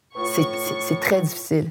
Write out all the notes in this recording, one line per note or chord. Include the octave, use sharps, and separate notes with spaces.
A2 F4 B4 C#6